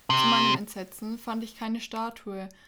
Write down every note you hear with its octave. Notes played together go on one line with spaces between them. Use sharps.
C3